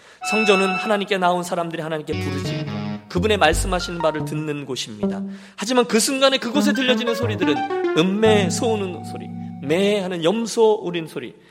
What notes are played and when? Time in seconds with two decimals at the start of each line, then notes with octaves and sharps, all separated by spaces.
0.23 F#5 E6
2.13 G2 F#3
2.45 E2 D3 D#4
2.67 G#2
3.17 F2
3.52 G1
3.80 F6
4.00 A#5
4.20 D3
5.03 G3
6.55 G#3
6.75 G6
6.88 A3
7.07 C#5
7.23 G#2
7.42 D4
7.56 G5
7.70 F#4
7.84 F4
8.25 G#2 F3 A#3 F#5 G5